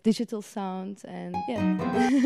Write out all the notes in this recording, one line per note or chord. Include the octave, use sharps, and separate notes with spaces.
G#5
F#3 D#4 D#5
E3 F3 G#3 B3 C4
A3 G#4 A#4 E5 G5